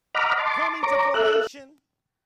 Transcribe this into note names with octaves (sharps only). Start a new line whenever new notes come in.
D#5 F#5 A#5 B5 D6 F6
A5 C6 D6
C#5 A#5 D6
A4 E5 F#6